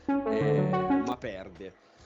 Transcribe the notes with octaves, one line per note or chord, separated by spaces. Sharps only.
C#4
A3
D3
F#3
F#4
C#4